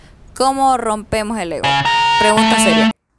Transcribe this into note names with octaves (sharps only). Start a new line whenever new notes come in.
C#3
G#4 A#5
A3